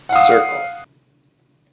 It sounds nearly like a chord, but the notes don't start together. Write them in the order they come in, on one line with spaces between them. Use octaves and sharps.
F#5 F5 D#6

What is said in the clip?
circle.